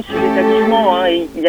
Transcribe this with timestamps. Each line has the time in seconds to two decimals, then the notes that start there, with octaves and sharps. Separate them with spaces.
0.11 A3 C#4 G4 A4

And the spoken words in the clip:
de ces établissements hein, et il y